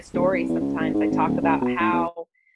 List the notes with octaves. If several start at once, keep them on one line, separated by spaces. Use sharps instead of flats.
D1
C2
E2
C#2
G#1
G#2
G#1
D1
C#2
B2
A2
E2